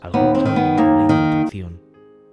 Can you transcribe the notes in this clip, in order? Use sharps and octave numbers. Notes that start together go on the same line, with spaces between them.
D#2 B3
C4
D#3
B3
D#2 A#3
D#3